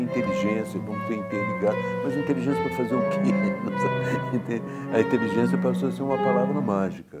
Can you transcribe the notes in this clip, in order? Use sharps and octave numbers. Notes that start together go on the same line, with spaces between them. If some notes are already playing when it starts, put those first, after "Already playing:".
Already playing: C3 E3 G3
C5
A2 F#3
C#5
A#2 F#3 C5
B4
C3 F3 A#4
A4
C#3 E3 G3 C#5
C5
C3 D#3 F#3 B4
C#3 F#3
A#4
B2 F#3
C3 E3 G3 G#4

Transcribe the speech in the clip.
inteligência, vamos ter interligado, mas inteligência para fazer o quê? A inteligência passou a ser uma palavra mágica,